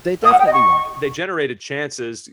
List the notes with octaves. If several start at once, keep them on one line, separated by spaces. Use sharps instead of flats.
D#6
F#5
G5
D#5
C#6